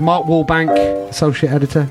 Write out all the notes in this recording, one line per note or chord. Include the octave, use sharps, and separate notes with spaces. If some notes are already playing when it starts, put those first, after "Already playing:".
Already playing: G5
D4 G4 B4 D5 F5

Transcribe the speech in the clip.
Mark Wallbank, associate editor.